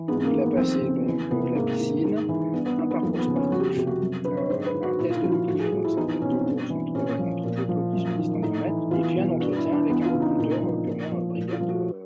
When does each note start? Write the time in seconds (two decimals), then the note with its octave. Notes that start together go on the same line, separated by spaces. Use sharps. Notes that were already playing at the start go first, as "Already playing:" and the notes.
Already playing: E3
0.08 G#2 B3
0.24 A#3
0.33 D#3
0.41 B3
0.57 F2 C4
0.81 C#3
1.07 E2
1.31 C3 B3
1.55 G#2 A#3
1.80 D#3
2.04 G#2
2.29 E3
2.54 G2 B3
2.66 B3
2.78 D#3
2.91 B3
3.02 F2 A#3
3.19 B3
3.27 C#3
3.36 C#4
3.52 F2 F#4
3.60 G4
3.69 F#4
3.76 C3 G4
3.87 F#4
4.01 F#2
4.25 D3 B4
4.37 C#5
4.50 G#2 C5
4.66 B4
4.74 D#3
4.83 F#4
4.99 A#2 E4
5.10 F4
5.15 E4
5.23 F3 F#4
5.32 F4
5.48 A2 F#4
5.59 G#4
5.72 F3 F#4
5.84 E4
5.97 E2 D#4
6.09 D#4
6.22 B2 C#4
6.33 C4
6.46 G2
6.70 E3
6.95 A#2 C#4
7.19 F3
7.44 A#2
7.69 F3
7.93 F#2
8.18 D#3
8.42 A2 D#4
8.67 E3
8.91 E2 F4
9.16 B2
9.40 G2 F#4
9.57 E4
9.65 E3
9.73 D4
9.89 E2 B3
10.06 F4
10.14 C#3
10.22 D#4
10.38 A#2
10.63 F3
10.87 A#2
11.12 F3
11.36 A#2
11.52 F4
11.61 F3
11.69 F#4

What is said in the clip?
où il a passé donc la piscine, un parcours sportif, un test de Luc Liger, donc c'est un test de course entre, entre deux plots qui sont distants de 20 mètres, et puis un entretien avec un recruteur purement brigade